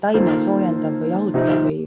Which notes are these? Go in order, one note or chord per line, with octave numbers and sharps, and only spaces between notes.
D#3 A#3 F4 A4 C5
C3 F3 C4 D#4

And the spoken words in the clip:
taim on soojendav või jahutav või,